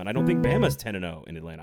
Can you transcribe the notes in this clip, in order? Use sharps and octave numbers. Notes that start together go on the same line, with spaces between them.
E3 B3
C#2 B4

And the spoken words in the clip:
And I don't think. Bama's 10 and 0 in Atlanta.